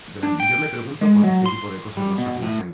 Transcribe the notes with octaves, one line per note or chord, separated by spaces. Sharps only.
D4
G5
G#3
F#3
C6
G3
B2
A2